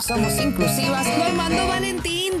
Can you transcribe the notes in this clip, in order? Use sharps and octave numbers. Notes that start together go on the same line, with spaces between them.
G#5
C#3 G#3
E5
F#2 D#5
C#3 G#3 D#5
F#2 E4
E4
E3 A#3 C#4
D#4
F#2 F#4
E3 A#3 C#4
E2